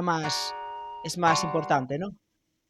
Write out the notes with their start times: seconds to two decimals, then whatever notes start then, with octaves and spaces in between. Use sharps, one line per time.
0.23 F#4 G#4 D5 A#5
1.27 G3 F4 F#4 F#5 A5 C6 C#6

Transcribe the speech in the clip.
más, es más importante, ¿no?